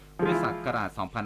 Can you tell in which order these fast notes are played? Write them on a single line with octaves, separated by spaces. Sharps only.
F3 G#3 F4 E3 E4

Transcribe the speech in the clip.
พุทธศักราช